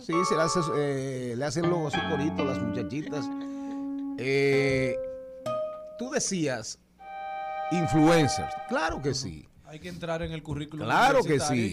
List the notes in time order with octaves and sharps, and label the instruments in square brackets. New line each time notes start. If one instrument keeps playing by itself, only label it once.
[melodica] G4 A4 [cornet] C#5 [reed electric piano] C#6
[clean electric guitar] D#3
[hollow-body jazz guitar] F#2 A3 [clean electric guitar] G5 G#5
[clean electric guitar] D4
[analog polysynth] C#4
[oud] C4
D#5
[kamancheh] D#5 G5